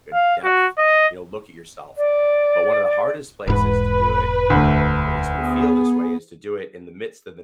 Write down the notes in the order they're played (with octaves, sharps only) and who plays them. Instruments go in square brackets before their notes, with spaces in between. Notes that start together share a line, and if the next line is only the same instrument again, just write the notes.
[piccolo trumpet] F5
F#4
D#5
[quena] D5
[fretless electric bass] E1 G#2 [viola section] B4
[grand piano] D2 A3
[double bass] B3 [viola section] G#4